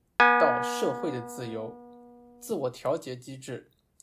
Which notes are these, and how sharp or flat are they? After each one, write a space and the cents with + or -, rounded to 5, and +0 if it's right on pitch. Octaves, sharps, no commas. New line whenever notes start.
B3 -35 G#5 +0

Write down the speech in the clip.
到社会的自由，自我调节机制。